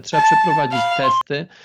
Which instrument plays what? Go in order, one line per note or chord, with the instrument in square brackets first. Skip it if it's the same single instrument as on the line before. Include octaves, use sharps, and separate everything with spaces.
[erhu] A5
[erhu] F5 [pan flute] B5
[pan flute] C6